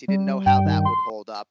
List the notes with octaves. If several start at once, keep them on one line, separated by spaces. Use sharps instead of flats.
G3
G3
G2 G5
D#3
C6